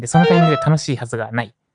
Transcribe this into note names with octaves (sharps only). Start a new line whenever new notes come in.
G5
A#4
F4
E5